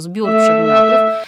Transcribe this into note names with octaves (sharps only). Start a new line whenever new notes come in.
A3 E5
E5